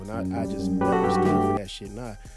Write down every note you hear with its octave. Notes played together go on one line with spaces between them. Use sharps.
F#2
G3
F#2
F#3 G4 B4
F#4 A4
G2 G4
F#4
A3 G4